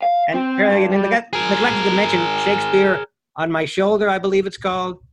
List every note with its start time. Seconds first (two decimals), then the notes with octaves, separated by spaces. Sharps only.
0.02 F5
0.34 C4
0.69 G2
0.91 G3
1.33 G#4 A#4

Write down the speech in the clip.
And apparently, neglected to mention Shakespeare on My Shoulder, I believe it's called.